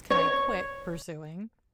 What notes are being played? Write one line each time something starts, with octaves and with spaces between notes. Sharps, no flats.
C#5